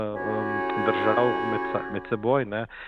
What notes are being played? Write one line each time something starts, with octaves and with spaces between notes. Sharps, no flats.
D3 C#4 E4 F#4 G4 C#5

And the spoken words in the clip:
držav med, med seboj. Ne.